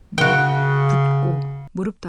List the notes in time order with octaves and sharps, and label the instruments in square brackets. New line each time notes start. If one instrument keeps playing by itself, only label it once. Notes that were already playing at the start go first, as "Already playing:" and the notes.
[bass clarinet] C#3 [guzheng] F#4 G5